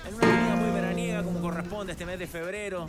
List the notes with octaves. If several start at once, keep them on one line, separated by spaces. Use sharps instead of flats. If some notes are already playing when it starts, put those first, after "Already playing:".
F3 A#3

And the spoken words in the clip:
En una tenida muy veraniega, como corresponde este mes de febrero.